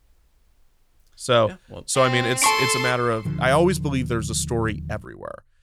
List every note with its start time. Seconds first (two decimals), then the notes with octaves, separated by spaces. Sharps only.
1.95 C4
2.42 A4 A5 C6 C#6 D7
3.25 D#1 D3 F3